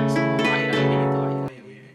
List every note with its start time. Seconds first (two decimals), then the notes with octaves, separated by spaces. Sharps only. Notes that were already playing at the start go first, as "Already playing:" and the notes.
Already playing: C#3 A3
0.16 E4
0.39 A4
0.45 B4
0.73 C#3 F#3 A3 A4